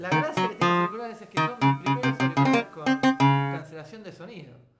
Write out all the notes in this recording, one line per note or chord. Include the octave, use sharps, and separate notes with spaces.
D#3
F#3
F3
D#3
C#3
C#3
C3
C3
C#3
C4
A#3
C4
C4
C#3